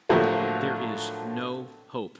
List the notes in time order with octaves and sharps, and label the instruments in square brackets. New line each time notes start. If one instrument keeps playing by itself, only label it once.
[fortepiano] A2 D3 F3 F#3 A3 A#3